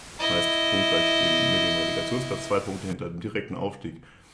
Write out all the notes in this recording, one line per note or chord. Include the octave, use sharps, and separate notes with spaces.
E4 D#5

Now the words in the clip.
Heißt punktgleich eben mit dem Relegationsplatz, zwei Punkte hinter dem direkten Aufstieg.